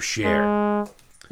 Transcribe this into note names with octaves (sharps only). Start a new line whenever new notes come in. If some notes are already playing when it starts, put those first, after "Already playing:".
G#3